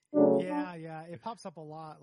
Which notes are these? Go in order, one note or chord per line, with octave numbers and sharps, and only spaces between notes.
C#3 F#3 A3 D4
D4